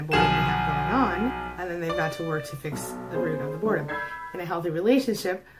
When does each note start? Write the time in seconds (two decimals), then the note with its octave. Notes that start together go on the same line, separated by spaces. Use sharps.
0.12 B1 F3 G#4 F#5 E7
1.89 D5
2.72 B1
3.14 B3 C#4 G#4 C5
3.65 D3
3.88 B5 E6 G6 G#6 C7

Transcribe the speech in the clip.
of boredom they have going on, and then they've got to work to fix the root of the boredom. In a healthy relationship,